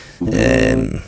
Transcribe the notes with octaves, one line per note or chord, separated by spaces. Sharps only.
F2
A2
F2
A2
C3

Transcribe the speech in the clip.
Euh,